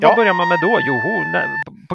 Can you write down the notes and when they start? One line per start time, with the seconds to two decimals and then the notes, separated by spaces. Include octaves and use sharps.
0.07 A5
0.18 A#5
0.40 A#5
0.61 A5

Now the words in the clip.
ja. vad börjar man med då? Jo, på